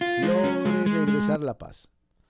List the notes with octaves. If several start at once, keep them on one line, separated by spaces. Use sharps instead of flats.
F4
G#3
C#4
G#3
G#3
G#3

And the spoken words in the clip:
logre regresar la paz.